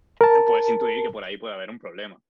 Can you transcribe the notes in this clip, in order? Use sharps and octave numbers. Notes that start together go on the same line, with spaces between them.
A#4 A5